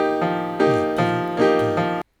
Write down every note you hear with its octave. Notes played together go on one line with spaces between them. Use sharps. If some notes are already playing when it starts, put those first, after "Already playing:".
Already playing: A#3 D#4 G4
F3
A#3 D#4 G4
F3
A#3 D#4 G4
F3